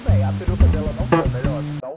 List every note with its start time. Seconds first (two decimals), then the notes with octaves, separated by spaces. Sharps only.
0.08 G2
0.47 G2
0.60 E2
0.73 G2
0.86 A2
1.00 B2
1.12 E3
1.25 B2
1.44 D3